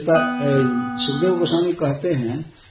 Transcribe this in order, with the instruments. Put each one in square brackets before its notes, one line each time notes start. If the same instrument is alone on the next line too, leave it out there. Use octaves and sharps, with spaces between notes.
[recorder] B3 [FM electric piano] G5 D#6 F#6